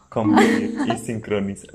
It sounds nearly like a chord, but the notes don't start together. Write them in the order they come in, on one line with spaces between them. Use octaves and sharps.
D#4 B3 A3 A4 A#4